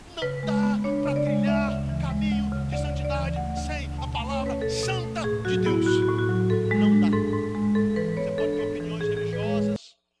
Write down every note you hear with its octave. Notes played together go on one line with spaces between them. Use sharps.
C#3 B4
G#3
B3
D4 C#5
C#3
D5
G#3
D2 E5
C#3
E3
G#3
D2
C#3
D2 D5
C#3
D5
E3
A3 F#5
D2
C#3
B2 A5
A3 A5
C#5
C#4
B4
B2 A4
B2
A3
A2 G#4
F#3 F#4
B3 E4
A2 F#4
F#4
A2
F#4
F#3
G#2 A4
G#3
D4
G#2 A4
G#2
G#3
G#2 A4
E3 B4
B3 C#5
D4 A4
G#2
E3
A2 G#4
G#4
E3
B4
G#3
C#5